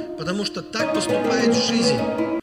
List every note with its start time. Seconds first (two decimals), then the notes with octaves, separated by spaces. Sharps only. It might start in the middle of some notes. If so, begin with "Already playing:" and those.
Already playing: D#4 F4
0.79 C#4 D#4
0.94 D#4 F4
1.09 B3 C#4
1.24 A#3 C4
1.39 A#3 C4
1.54 B3 C#4
1.68 A#3 C4
1.83 B3 C#4
1.98 C#4 D#4
2.18 E4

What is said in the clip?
потому что так поступает жизнь.